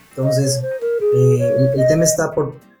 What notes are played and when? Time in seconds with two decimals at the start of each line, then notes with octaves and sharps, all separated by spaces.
0.23 D#5
0.41 C#5
0.61 C5
0.80 A#4
1.00 G#4
1.38 C#5
1.77 D#5
1.97 D#5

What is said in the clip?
Entonces, eh, el, tema está por